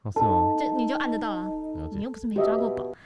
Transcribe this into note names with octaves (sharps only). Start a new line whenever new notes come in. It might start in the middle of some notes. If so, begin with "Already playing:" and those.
D#4 A4 A5
B2 G4 D#5 E5